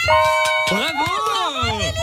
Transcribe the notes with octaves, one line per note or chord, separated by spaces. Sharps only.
D#5 A#5 C6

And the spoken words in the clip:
Bravo